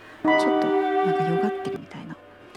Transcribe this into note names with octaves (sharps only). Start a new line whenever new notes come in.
D#4 G4 F#5 B5